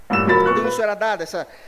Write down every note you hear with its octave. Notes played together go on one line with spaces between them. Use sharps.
A1 G2 A#2 E6 E7
F1 F#3 F4 A#4 B5 A6
A#2 B3 C#6 F#6
B4